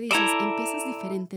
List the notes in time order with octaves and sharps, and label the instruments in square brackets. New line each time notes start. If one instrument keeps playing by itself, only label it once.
[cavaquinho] E4 A4 [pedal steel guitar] D5 E5 A#5